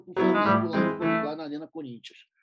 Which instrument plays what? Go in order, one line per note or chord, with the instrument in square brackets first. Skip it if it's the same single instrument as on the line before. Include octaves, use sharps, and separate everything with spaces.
[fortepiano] F#3 B3 E4
[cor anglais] G#3
[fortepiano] A2 [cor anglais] G3
[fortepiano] E3 G#3 C4
[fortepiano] E3 [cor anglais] A3